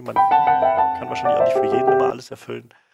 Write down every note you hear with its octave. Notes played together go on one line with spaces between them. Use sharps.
G5 B5
F#5 A5
F#5 A5
E5 G5
F#5 A5
D5 F#5
C5 E5
G4
G4
G4